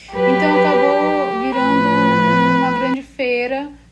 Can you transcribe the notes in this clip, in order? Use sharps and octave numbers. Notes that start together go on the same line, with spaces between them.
F#3 G4 B4
A2 F3 B4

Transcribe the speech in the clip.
Então acabou virando uma grande feira